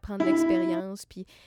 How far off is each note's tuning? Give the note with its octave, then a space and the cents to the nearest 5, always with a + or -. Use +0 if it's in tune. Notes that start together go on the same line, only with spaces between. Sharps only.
E4 -5